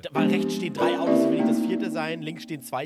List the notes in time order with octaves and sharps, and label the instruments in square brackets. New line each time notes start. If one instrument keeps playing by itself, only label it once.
[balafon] F3 G#3 B3 C4 D4 G4
C#4 F4 A#4 B4 D5 B5
A#3 C4 E4 G4 D5 E5
A3 A#3 D#4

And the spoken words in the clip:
da, weil rechts stehen drei Autos, ich will nicht das vierte sein, links stehen zwei,